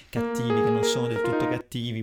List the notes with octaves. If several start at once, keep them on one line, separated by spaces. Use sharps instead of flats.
A#3
G#4
A#4
A#4
F4
D#4
F4